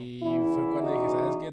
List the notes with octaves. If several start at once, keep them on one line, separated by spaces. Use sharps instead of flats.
E2 C#3 E3 E4
D#4 F#4